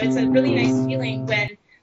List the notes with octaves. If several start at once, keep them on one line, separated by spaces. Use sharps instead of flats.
C3
C3
C3
A#2
C3
C3